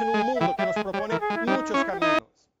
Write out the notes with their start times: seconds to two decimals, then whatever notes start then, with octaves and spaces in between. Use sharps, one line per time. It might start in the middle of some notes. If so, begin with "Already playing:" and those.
Already playing: G#5
0.14 G#3
0.35 E5
0.41 E3 G5
0.58 G3 E5
0.76 G#3
0.93 G3 C#5
1.08 E3 A#4
1.20 G#4
1.30 G#3
1.34 E4
1.47 G3 D#4
1.74 C#4 E4
1.91 G4
2.00 D#4 E4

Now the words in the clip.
en un mundo que nos propone muchos caminos.